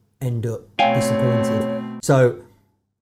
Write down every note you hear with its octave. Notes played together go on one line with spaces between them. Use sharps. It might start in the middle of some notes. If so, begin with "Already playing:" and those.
B2 A3 C4 C#5 F5 G5 G#5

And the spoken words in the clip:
end up disappointed. So